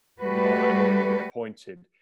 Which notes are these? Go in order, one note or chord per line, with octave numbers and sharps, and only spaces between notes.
G3 A3 F#4 B4